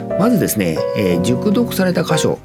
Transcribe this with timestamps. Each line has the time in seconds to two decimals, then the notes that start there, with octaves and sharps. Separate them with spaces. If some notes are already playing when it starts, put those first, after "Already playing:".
Already playing: A#2 G3 A#3 C#4
0.10 D5 E5
0.76 B4 C#5
1.10 F#2 C#3 F#3 B3
2.09 A#4 C5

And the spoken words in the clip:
まずですね、えー、熟読された箇所。